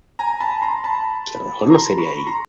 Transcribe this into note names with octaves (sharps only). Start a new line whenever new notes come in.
G#5 A#5
A5 B5
A#5 C6
A5 B5
A#5 C6
B5 C#6
A#5 C6